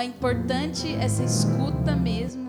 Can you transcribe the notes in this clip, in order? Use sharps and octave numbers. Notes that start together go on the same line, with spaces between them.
E2 A2 F3 A#3
B2
G#1 E2 G#2 G#3
G2 A#2 D#3 E3 F#3 G#3
D2 C3 F3